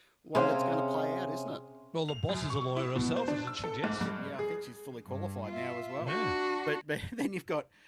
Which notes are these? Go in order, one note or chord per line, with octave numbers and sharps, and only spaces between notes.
C3 C#4 G#4 C5 F5
F7
F#2
C#6
E4
B2
C5
D4
E6
A4
G#2
G2
G#4
G2
F4 E5
D4 F#4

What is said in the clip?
one that's going to play out, isn't it? Well, the boss is a lawyer herself, isn't she, Jess? yeah, I think she's fully qualified now as well. Yeah. But but then you've got